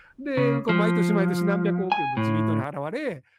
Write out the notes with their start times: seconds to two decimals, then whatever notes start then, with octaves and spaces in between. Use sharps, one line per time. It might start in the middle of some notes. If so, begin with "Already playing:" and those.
0.37 C#3
0.69 F3
1.92 G#5
2.17 A2